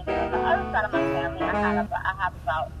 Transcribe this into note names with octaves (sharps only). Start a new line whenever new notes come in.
G3 A#3 B3 D#4 E4 G4
A3 B3 F#4
C#3 E4
F#2 D3 F#3 D#4 E4
G#3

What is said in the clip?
And then on the other side of my family, I, had about, I have about